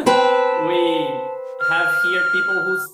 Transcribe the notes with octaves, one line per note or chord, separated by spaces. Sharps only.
C4 B4 A5
F6